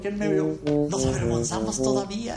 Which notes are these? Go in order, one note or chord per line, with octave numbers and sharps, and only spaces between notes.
D#3
D3
C3
A#2
A2
C3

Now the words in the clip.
¿Quién me vio? Nos avergonzamos todavía,